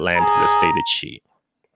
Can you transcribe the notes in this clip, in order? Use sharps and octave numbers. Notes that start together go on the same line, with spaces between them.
G#4 G#5 A#5 D#6